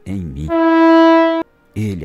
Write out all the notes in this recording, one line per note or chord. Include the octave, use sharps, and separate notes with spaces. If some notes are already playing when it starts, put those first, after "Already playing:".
E4